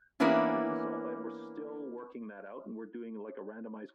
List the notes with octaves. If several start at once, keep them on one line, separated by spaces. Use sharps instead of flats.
E3 A#3 B3 C#4 D4 E4